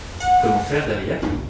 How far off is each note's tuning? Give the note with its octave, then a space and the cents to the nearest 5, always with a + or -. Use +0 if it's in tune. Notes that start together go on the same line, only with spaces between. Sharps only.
F#5 -25